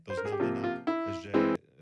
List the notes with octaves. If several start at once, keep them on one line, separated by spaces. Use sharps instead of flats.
C5
A#4
G#4
G4
C3 F3 A#3 F4
F4
E4
E3 G#3 C4